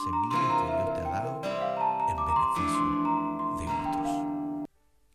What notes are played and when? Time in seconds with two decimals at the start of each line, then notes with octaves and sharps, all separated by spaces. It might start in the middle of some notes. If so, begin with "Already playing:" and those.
Already playing: G3 D4 C6 D6
0.13 A#5
0.30 C3 E3 A#3 F4 C6
0.50 A#5
0.68 E5
0.86 A#4
1.05 G5
1.24 A#4
1.43 G3 C4 E4 D5
1.61 F5
1.77 A#5
1.81 A5
2.00 A#5
2.18 D6
2.29 A#5
2.36 C6
2.55 F2 E3 A3 D4 D6
2.74 C6
2.93 C6
3.05 A#5
3.12 C6
3.39 C6
3.67 E2 D3 G3 A#3 A#5
3.85 G5
4.05 F5